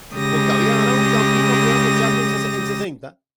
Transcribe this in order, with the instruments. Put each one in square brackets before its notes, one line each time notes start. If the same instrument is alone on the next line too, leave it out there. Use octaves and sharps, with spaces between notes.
[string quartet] C#3 G#3 G4 D#6 A#6